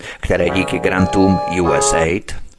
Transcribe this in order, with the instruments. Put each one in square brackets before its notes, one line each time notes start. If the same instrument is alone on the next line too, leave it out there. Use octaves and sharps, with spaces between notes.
[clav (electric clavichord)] C2 C#3 G4
[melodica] D5 G#5
[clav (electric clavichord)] C#3 A4 [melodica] E4 G#4 C#5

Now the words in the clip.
které díky grantům USAID